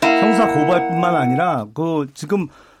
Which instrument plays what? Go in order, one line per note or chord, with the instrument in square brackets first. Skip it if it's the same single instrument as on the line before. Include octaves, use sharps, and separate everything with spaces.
[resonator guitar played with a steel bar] A#3 E4 [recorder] F#5